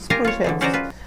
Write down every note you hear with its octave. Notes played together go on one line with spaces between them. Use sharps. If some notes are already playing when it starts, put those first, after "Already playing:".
F4 G4 A#4 F5 G#5 A#5
F4 C#5
D3 E3 G#4
C#4 F#4 C5 D5 D#5 A#5
F4 B4